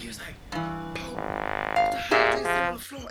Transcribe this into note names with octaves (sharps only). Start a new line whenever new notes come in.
G2 E3
G#1
F5
A#2 G4 G#4 E5
F3